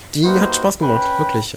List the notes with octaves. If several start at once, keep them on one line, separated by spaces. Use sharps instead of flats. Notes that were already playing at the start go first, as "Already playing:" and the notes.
A#3 D#4 F#4 G4 B4 C5
C#4 B4 G5 B5